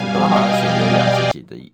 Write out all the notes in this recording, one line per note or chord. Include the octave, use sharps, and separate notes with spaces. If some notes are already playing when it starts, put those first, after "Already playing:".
Already playing: B2 G3 F5 G#5
D#5 G5
D5 F5
D5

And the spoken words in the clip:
这个当选由杨子姐的